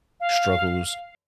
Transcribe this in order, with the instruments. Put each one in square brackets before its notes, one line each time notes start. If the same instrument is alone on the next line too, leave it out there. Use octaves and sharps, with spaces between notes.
[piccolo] F5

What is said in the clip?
struggles